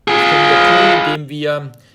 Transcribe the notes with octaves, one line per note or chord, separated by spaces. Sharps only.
F4 G#4